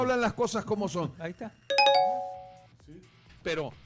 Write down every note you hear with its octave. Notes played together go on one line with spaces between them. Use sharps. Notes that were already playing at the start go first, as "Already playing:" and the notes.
C#5
G#5
C#5
F#5